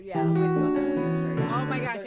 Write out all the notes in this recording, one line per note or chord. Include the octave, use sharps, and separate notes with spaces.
E3 G4
F#4
A3 D4 A4
C#4
E3 B3
D3 A3 D4 A4